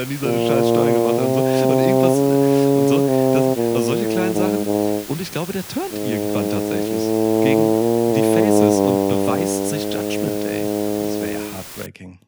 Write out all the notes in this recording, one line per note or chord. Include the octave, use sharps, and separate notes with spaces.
A#2
C3
C#3
C3
A#2
A2
G#2
G#2
G#2
A2
A#2
A2
G#2
G2
G#2